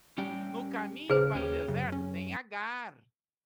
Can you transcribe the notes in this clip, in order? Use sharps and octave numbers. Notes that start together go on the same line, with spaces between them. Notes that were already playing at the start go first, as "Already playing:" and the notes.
G3 C#4 G4 G5
D#1 C#3 G#4 B4 C5
D#2 C#4 G4
F#2 C#3
C#4